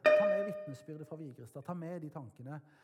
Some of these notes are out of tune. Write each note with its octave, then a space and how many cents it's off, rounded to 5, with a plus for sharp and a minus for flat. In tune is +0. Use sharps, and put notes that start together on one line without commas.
D#5 -35